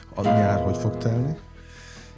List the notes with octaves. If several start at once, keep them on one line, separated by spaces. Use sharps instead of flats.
A#2 E3 G#3 B3 F5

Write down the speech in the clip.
A nyár hogy fog telni?